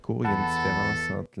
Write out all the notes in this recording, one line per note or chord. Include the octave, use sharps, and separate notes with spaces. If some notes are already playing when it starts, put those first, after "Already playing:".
E2 A4 F#5 A5 B5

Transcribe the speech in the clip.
cours, il y a une différence entre